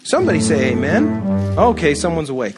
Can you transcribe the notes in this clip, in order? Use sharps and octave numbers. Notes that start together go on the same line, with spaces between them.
F#2 A2 A3
A2 A3
G2 G3
D#2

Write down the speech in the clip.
Somebody say amen. Okay, someone's awake.